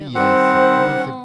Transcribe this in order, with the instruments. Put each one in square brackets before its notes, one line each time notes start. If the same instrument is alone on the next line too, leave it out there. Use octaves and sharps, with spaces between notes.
[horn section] D#3 G3 [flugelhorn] C4 [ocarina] C5 [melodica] F#5